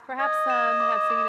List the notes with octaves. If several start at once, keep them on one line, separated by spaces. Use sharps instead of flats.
D#5 G#6
E7
D6
D6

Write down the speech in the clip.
perhaps some have seen